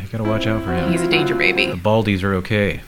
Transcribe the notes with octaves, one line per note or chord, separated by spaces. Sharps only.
C4 E4
C4 F#4
F4
E4
F4
F#2 F#4
C4